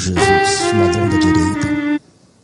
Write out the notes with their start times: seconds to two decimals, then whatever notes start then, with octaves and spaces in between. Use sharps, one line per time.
0.16 G4
0.62 F4
1.10 D#4
1.57 D4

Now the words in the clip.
Jesus, ladrão da direita.